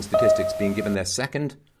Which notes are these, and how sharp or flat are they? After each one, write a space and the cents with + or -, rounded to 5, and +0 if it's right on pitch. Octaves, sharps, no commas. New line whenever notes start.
D#5 +30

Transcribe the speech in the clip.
statistics being given their second